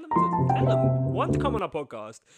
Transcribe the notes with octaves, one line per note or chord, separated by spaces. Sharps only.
A#5
F3 C6
A5
C3
G5
C3
E5
C3
C3
D2